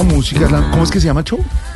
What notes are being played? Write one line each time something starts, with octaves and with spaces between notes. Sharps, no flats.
D2 D3